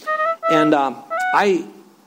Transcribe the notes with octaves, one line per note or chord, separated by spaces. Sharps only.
D#5
D#5
E5
E5
E5
F#5